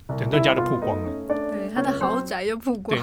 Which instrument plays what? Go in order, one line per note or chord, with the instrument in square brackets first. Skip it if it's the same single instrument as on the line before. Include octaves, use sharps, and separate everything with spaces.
[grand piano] C2
C2 E4 E5
B3 F4 F5
A3 D#4 D#5
C#4
A3 D4 D5
A3
C#2 C#4 C#5
F#3 C4 C5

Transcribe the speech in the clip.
很多人家都曝光了，对，他的豪宅又曝光了。